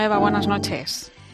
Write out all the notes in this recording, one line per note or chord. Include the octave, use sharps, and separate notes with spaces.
G1 G2 E3 A3 D#4 F#4 F#5
G4 G5